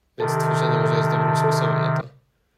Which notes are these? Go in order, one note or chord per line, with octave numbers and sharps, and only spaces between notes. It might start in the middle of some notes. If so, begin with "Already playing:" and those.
C3 D#3 A4